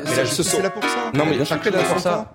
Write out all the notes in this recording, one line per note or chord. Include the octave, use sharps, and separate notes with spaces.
D#3 D#4 E4 C5
F#4 C#5 F5
B3 D4 E4 F#4 A#4 D5
C#3 G#4
E3
F3 C4 F4 F#4 G#4 E5